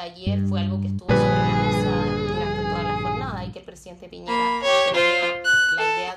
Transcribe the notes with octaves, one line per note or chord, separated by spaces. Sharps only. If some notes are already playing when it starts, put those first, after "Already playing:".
G2
A#1 G2 A#2 D3 F3 G3 G#4 B4
A#3 B5
G4 C#5
F4 C5
F#6
A4